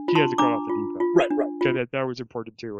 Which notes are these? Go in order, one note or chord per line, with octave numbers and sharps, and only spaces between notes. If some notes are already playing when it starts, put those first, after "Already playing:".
Already playing: D4
F4
A5 C6
D4 A#5 D6
F4
F4
D4
F4